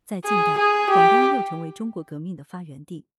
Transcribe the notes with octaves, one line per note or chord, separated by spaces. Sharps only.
G#4
G#4
G4